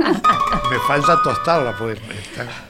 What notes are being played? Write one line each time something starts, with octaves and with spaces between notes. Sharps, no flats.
D5 D#6
D6
C#6
D6
D5
C#6
B4 C6
C#6
B4 D#6
D5
B4